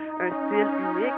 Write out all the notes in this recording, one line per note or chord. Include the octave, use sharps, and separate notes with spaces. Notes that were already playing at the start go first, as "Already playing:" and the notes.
Already playing: D#4
C#4